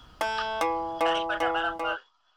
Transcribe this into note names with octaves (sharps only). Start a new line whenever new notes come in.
A3
E3
E3
E3
E3